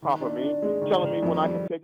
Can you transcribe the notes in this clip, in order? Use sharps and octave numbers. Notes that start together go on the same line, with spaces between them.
D#3
D4
D4
G#3
D#3
D#3
F2
G3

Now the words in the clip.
top of me, telling me when I can take